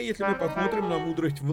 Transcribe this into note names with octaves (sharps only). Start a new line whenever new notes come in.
G3 D4
C4
C#4
D#4
G3 E4
A#4
A4
G#4
F#4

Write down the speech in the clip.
если мы посмотрим на мудрость в